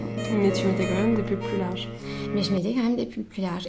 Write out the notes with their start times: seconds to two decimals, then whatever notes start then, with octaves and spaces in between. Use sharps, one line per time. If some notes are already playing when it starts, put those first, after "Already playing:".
Already playing: A#2 G#3
0.18 D#5
0.49 C#5
0.79 D#5
1.41 A#4
2.03 F#2 C#3 G#3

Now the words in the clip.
mais tu mettais quand même des pulls plus larges. Mais je mettais quand même des pulls plus larges.